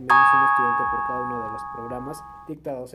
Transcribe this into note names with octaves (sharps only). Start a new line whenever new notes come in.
G#5 A#5 C#6 D#6 G#6